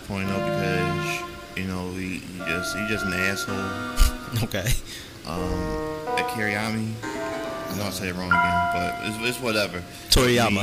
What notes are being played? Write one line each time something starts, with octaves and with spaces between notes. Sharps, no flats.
D#3 G#3 D#4 F4 D5 G5
D4 E5 F5
F#4
B3 D#4 D6
D#3
B3
C3 D#4 G#4
C4 E5
D3 F#5 G5
D#2 D5
F5 B5 F6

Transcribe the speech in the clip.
Point oh because you know he, he just he just an asshole. Okay. Um, Akiriyami, I know I said it wrong again, but it's, it's whatever. Toriyama.